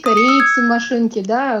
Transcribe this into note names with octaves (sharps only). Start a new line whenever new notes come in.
D#6
C#7
E6
G#6